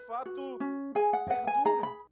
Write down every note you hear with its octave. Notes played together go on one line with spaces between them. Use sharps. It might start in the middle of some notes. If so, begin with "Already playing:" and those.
Already playing: B4
F#4
C#4
G#4 G#5
F#5
B4 F#5
G#5
G#4 A#5
B5